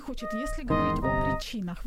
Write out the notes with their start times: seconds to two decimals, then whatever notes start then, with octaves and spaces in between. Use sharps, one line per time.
0.21 D#5
0.70 E2 G#2 D#3 D#5 C6
1.03 G1 C3 D#5 A#5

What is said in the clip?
хочет, если говорить о причинах,